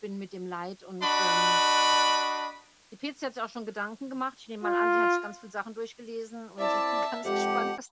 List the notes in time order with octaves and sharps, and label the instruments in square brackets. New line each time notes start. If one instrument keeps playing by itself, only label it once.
[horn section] D4 F#4 D#5 B5
[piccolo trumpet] F4
[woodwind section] C4 E4 D5 [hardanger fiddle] E5 A5
[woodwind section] F2 G#3 G4 [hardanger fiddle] F#5